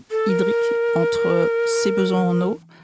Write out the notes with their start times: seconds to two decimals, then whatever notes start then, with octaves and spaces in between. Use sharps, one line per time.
0.11 A4
0.29 A#4